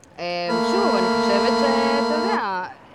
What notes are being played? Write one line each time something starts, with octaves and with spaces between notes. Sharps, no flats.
A3 A#3 B5 F6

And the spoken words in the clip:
אמ, שוב, אני חושבת שאתה יודע,